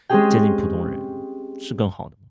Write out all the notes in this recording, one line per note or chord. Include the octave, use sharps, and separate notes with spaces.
G#3 C4 C#4 G4 G#4 G5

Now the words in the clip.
接近普通人，是更好的。